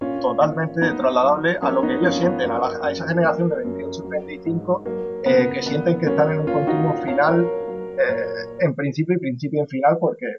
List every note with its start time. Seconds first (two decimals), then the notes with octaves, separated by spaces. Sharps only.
0.01 A#2 C#4 F4
0.41 A#2
0.82 F#2 B3 D#4
1.22 F#3
1.62 F3 A#3 C#4
1.83 B3 D#4
2.02 F3 C#4 F4
2.23 B3
2.43 F#2 A#3
2.83 F#2
3.24 F3 A#3
3.65 F#2
4.04 F#3
4.46 G#2
4.85 F#3 A#3
5.26 C#3 B3
5.66 A#2 B3
6.06 F#3 A#3 C#4
6.47 A#2 C#4 F4
6.67 D#4 F#4
6.88 A#2
7.08 C#5 F5
7.27 F#3 A#4 C#5
7.68 F#3
8.08 A#2 A#4 C#5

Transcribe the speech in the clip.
Totalmente trasladable a lo que ellos sienten, a, a esa generación de 28-35 eh, que sienten que están en un continuo final en principio y principio en final porque...